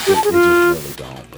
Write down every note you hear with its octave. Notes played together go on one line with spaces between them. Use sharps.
G4
A5
G#4
F4